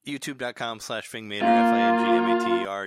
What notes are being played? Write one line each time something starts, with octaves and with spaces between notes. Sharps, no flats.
A#3 F4